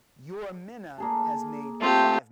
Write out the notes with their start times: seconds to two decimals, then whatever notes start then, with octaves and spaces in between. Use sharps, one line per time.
0.98 A#3 G#4 A4
1.81 A3 C4 F4 G4